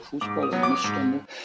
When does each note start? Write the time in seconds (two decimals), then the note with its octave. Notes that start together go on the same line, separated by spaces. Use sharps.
0.21 G#2 D6
0.43 D#6
0.53 F#3 B3
0.63 D6
0.84 G#2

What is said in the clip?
Fußball und Missstände,